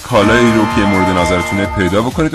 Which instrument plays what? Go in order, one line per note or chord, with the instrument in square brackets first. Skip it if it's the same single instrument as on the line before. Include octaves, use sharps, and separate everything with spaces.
[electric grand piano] A#2 [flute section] D#5 A5 D#6 [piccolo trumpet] C6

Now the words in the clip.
کالایی رو که مورد نظرتونه پیدا بکنید.